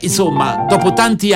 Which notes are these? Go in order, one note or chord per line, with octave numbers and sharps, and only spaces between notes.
G3
A#2 A5
A5
A#2 F5
A#2 G5
F5
A#3
G5
A#2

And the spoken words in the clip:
insomma, dopo tanti